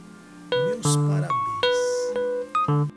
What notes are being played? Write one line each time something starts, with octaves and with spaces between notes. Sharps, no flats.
B4
D3
C#6
B4
B4
D#6
D3